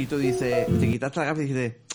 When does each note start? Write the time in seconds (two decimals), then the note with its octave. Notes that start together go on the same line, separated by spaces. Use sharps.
0.23 F#4 F5
0.52 B4 E5 F5
0.68 F#2 A#2 C#3 F3 A3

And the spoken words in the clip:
y tú dices, te quitaste la gafa y dices,